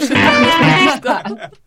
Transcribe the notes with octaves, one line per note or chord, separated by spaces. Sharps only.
G2
D5
E4
D#3
F#4